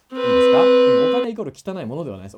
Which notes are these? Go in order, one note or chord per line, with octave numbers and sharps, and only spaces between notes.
C4 B4